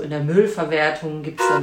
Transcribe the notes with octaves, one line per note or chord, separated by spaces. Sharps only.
F4 F#4 A#4 B4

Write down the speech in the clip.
in der Müllverwertung gibt es dann